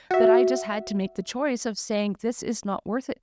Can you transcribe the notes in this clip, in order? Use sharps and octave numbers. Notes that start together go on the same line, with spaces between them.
F#4 E5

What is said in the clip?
that I just had to make the choice of saying this is not worth it